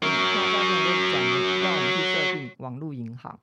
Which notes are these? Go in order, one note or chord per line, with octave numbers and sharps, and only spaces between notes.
F#3 A#4